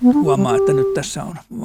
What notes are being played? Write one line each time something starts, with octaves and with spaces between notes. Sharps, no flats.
B3
D4
G4
G3
G4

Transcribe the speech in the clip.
huomaa, että nyt tässä on,